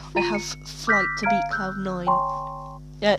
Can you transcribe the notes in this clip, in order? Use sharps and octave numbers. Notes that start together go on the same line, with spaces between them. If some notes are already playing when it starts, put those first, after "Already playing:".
F4 A#5 D#7
C#7
D6 E6 F6 G6 A#6 B6
F5 A#5 F6 G#6 D7
E6 F#6 G6
C#5 G5 G#5 A#5 C6 C#6